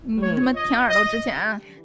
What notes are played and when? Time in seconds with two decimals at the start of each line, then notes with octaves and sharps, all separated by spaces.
0.22 C#5
0.55 D#5
0.90 D#5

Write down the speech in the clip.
你嗯他妈舔耳朵值钱，